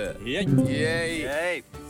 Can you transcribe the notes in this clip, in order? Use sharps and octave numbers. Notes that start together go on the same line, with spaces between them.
F#3
C#3
C3
C4
A2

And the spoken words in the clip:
イエイイエーイ